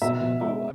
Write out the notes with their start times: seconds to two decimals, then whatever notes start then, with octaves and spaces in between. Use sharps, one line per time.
0.02 B2 E5
0.21 B2
0.41 G#3 E5